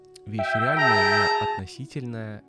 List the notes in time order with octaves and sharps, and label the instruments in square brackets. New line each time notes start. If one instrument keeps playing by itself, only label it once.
[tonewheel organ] E5 G5
[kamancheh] G#4 A5 [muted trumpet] A#5